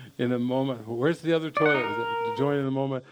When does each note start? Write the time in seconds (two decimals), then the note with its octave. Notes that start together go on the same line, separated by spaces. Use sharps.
1.57 D5
1.66 F#5
1.75 D#4
1.83 A#4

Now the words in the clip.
in a moment. Where's the other toilet? Join in a moment.